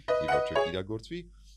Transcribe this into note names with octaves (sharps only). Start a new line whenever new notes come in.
B4 D#5
F#5
B4 D#5
G#4 C#5